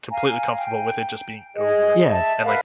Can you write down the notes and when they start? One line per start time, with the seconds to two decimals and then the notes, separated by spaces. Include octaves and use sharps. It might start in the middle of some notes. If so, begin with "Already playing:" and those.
0.10 F5 G#5 A#5
0.56 G5
1.55 G#4 D#5
2.11 E5 A5
2.43 A#4 B4 F5 F#5